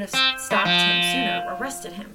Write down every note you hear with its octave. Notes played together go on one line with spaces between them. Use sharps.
C4
G3
F3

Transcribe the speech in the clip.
have stopped him sooner, arrested him